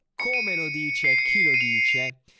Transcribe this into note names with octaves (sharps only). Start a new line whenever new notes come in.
C#7
D#7
C#7
C7
C#7
D#7
F7
F7